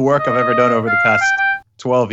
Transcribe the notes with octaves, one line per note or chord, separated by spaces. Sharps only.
D#5
F5
G5
G5